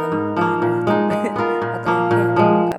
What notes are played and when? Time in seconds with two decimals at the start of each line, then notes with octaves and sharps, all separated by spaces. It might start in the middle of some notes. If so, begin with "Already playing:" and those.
Already playing: B3 D#4 A#4
0.12 G#2
0.36 F3 A#3
0.62 A#2
0.87 G#3 D#4
1.11 G#3
1.36 B3 F4 A#4
1.62 A#2
1.86 F3 A#3
2.11 A#2
2.36 F3 G#3